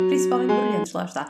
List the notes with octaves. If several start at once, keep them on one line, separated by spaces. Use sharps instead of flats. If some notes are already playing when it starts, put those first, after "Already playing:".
Already playing: F#3
G#3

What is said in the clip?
Principalmente barulhentos, lá está.